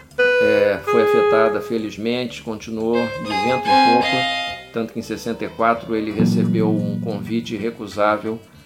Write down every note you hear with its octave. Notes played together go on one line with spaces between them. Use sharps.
B4
G#4
C5
G#4 D#6
C4 G#5
D#5 F5
A#2 E3 F#3 A#3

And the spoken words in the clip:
é, foi afetada, felizmente, continuou de vento em popa, tanto que em 64 ele recebeu um convite irrecusável